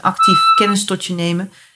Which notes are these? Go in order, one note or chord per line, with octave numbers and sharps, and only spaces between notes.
E6